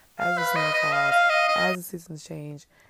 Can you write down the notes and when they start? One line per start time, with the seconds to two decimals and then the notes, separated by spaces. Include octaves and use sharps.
0.20 F5
0.38 B4
0.56 D#5
0.74 D#5
0.93 F5
1.11 F5
1.30 D#5
1.48 D#5